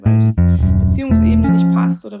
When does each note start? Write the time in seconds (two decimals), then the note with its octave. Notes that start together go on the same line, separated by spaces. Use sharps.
0.06 A2
0.38 F2
0.58 D#1 F#2
1.10 E1 E2 A3
1.44 F3 C#4